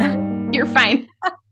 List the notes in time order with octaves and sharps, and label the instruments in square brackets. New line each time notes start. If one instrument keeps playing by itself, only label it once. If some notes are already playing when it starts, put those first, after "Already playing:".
Already playing: [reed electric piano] G#2 [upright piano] G3
[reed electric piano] D#4
A#3
A#3